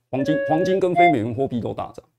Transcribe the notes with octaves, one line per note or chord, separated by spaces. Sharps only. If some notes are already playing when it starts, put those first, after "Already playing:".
D5
C#5
F5